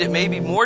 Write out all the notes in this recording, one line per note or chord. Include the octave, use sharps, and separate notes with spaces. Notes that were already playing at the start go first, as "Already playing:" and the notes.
Already playing: F2 F3 A#4 D5
C3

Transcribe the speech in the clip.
it may be more